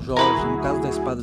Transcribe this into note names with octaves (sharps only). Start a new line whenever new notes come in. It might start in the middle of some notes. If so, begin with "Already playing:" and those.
E4 F#4 G#4 A#4 B4 B5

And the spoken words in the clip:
Jorge. No caso da espada